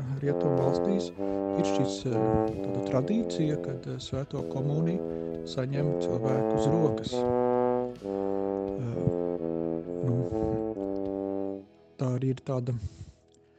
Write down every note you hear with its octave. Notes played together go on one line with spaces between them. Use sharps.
F2
G2
A2
G2
F2
E2
F2
A2
B2
G2
F2
E2
F2
A2
G2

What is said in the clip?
rietumu valstīs, ir šis tāda tradīcija, kad svēto komuniju saņem cilvēku uz rokas nu, tā arī ir tāda